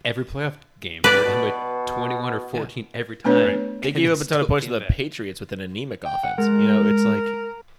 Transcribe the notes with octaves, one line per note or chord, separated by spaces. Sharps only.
B4 D5
B2
A3 B3 D4 B4 C#5
G5
F#5
G#3 A#4